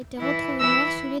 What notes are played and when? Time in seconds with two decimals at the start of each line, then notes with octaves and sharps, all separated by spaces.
0.19 E3 E4
0.60 E3 E4 E6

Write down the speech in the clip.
été retrouvé mort sous les